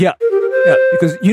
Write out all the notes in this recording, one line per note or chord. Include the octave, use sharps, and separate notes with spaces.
A#4
G4
A#4
C5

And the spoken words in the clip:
Yeah, yeah. Because you